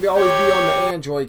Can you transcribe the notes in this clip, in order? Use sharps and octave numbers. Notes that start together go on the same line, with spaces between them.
G4 C#5